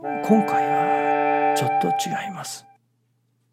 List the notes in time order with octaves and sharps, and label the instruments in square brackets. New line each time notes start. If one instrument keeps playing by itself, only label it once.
[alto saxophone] D3 [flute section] G5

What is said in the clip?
今回はちょっと違います。